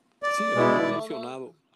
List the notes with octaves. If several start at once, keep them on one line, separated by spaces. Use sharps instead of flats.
D5
B2 G#3 B3 E4